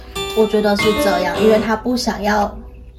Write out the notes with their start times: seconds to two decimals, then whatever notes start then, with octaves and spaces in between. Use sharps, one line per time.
0.16 G4 A5
0.79 A3 D#4 D#5 C7 F#7
0.96 D4
1.35 C#2 C3 G3